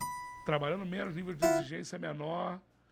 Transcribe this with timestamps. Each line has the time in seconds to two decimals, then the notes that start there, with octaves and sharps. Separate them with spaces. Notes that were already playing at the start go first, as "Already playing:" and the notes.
0.01 B5
1.42 E4 F4 F#5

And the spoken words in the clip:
trabalhando menos, nível de exigência menor